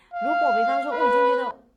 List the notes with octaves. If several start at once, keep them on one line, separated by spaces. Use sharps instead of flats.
F5
B4